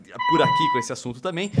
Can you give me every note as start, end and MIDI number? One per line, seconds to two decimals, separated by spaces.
0.20 0.82 83